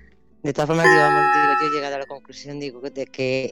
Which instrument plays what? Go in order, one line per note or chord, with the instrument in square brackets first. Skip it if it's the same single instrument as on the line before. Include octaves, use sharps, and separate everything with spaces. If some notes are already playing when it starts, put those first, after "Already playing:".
[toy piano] F#4 [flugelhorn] G#5 [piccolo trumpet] E6 [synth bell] A6 A#6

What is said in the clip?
De todas formas, digo, vamos, digo, yo he llegado a la conclusión digo, de que